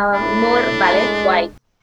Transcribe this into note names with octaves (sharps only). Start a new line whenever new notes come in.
A2 D4 E5 B5
G#3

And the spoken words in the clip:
humor, vale, guai.